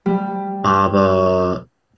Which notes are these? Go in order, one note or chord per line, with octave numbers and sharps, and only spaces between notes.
G3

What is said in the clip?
Aber